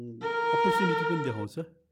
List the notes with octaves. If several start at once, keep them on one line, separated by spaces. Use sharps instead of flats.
A#4